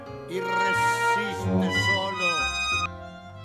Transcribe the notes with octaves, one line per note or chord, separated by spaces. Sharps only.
A#4
F#2
B5
D#6